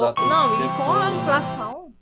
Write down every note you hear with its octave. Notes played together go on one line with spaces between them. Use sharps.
C3 E3 G3 C#6